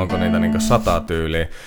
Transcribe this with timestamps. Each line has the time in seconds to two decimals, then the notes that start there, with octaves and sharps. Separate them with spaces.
0.09 A3 D4 F#4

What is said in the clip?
onko niitä niin 100 tyyliä